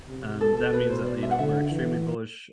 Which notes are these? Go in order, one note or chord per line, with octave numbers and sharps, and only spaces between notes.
C3
B2 A4
A4
B4
C5
D5
E5
F#5
D3 E5
E3